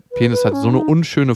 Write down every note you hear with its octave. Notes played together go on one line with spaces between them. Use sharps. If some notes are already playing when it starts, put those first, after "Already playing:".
B4
B4
C#4
D#4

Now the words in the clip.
Penis hat so eine unschöne